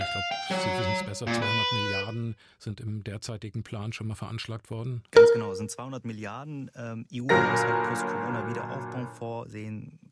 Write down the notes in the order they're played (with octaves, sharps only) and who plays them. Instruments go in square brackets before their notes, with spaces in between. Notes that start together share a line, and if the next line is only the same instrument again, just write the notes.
[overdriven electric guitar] F5
G5
F#3
A#2
B4
[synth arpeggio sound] A#4
[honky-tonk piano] G1 A#2 F#3 A#4 A#6